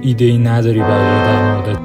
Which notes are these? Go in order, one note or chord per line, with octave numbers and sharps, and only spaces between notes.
F#3 B3 A4 C5 D#5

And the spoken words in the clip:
ایده ای نداری بقیه در مورد